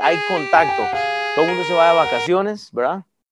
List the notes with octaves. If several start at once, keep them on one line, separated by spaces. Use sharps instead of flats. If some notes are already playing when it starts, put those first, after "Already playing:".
Already playing: G#4
G4
G#5
G5
F#5
G#4 F5
A#4
F#5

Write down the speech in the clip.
hay contacto. Todo el mundo se va de vacaciones, ¿verdad?